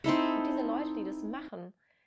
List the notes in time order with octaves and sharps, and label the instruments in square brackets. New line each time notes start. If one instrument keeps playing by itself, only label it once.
[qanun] C4 D#4 E4 A4